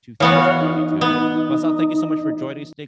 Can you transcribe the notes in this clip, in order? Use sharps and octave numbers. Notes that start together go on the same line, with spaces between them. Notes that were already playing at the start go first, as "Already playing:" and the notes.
E3 B3 F#4 C#5 F5
D#4
B3